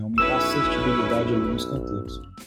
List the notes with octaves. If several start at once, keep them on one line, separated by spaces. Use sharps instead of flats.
B1 C#4 E4 B4 E6